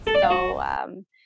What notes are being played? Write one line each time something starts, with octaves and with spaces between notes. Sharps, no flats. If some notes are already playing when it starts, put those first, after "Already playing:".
A4
D5
F5
F#4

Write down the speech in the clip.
So um,